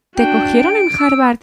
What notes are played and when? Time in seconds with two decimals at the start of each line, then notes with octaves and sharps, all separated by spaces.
0.16 D4 F#4 G5
0.59 D7
0.98 E6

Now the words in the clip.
¿Te cogieron en Harvard